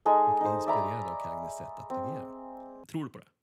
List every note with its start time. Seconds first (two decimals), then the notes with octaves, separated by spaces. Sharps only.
0.05 G#3 D#4 G#4 A4
0.41 D#4 C5
0.66 D5 E5 A#5 B5
1.90 C4